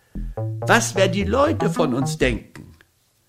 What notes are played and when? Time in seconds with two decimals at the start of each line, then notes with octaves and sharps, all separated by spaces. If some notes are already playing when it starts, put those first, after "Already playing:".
0.15 E1
0.37 A2
0.62 A#2
0.96 A#2
1.21 E2
1.47 G2
1.60 E3
1.76 B3
2.02 D#3
2.21 G#1